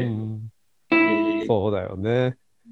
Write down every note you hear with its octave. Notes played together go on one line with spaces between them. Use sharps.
E4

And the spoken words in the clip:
うんえー、そうだよね。